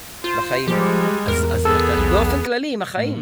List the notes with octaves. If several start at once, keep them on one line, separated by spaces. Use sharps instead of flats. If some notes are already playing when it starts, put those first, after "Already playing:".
F4 C5
F3 G3 G#3 G4
E2 A#4
B3 G#4 A4
B1